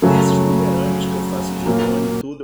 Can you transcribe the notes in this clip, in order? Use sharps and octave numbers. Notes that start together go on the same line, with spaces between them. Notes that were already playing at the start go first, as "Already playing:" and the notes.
F#2 C#3 F#3 A3
A#2 F#3 A#3